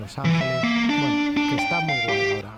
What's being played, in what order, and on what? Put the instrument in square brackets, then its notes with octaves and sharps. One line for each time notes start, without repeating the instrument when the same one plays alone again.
[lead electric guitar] E3
E5
A#3
D4
D4
G5
F5
G4